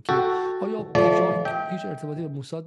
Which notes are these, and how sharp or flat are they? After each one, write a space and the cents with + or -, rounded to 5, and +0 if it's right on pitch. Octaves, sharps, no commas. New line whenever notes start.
F#4 +0 A4 +0 G5 +0
F3 +0 A3 -30 D5 -35
E5 -45 G5 +0